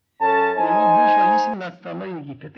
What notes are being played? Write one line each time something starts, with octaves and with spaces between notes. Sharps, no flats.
F#2 C#4 A4 A5
D#4 C5 G#5